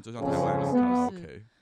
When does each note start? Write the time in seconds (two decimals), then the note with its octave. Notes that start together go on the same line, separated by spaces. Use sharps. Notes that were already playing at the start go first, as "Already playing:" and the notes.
0.19 F2 C#3
0.71 B3